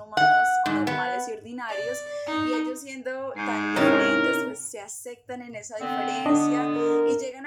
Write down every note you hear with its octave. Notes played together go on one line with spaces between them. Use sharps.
F#5
G#2
B3
D5
D#4
G#2 G6 C7
C3 C#4 D#4 E4 A#4 A5
D3 B3 C4
D3 B3 D4 D#5
A#4